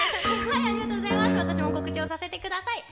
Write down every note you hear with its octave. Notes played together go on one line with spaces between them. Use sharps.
A#3 D#6
A#3
A#3
F#2
F#2
F#2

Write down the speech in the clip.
ありがとうございます。私も告知をさせてください。